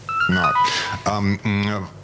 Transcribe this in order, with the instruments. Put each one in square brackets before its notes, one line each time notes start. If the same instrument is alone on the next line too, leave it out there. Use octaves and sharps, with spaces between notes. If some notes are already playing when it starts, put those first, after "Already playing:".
[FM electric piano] E6
F6
F#6
D#6
B5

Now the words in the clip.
Но, м,